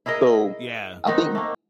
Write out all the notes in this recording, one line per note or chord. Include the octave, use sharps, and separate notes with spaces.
E4 G#4 A#4 D#5
D#3 B3 C4 D#4
A3 A#3